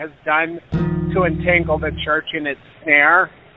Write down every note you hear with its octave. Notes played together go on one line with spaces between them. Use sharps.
D1 D#3 F3